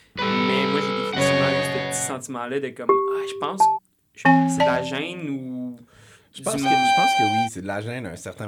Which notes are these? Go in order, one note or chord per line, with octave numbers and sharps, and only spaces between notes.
G3 A4 B4
F#2 C#3 C#5 D#5 F#5
G4
A5
E3 C4 G#5
D5 A5
G5